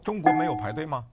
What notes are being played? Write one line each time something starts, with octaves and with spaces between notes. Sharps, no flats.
D#4 F#5